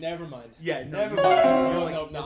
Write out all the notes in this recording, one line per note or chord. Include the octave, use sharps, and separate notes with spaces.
C#5
F#4
F5
E5
C4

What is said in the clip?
Never mind. Yeah, no, Never you- mind. dude, no, you're like no, no.